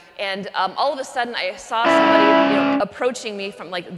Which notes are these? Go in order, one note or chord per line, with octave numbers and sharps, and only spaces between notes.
C#4 E4 D5 E5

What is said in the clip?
And um, all of a sudden, I saw somebody, you know, approaching me from like